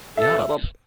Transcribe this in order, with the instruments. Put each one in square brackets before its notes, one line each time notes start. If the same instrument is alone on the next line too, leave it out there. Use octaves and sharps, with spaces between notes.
[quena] A4 [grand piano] E5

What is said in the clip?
يا يا رب. رب.